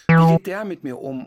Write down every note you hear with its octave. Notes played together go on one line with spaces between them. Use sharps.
E3